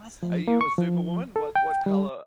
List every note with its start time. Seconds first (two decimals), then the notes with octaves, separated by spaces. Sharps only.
0.23 F3
0.48 A#3
0.61 C#6
0.78 F3
1.36 A4
1.56 G5
1.86 G3